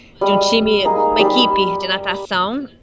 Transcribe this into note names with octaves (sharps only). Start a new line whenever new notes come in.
G3 G#3 D#6
A#3 D#4 G#4
G3 G4 D5 B5